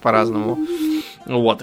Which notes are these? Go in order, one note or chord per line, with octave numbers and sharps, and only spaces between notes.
G4
F4
D#4
F4
D#4
F4
D#4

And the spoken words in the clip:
по-разному. Вот,